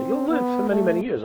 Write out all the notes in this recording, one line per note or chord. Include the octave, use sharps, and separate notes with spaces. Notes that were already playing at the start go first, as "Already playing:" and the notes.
Already playing: C4
B3
A3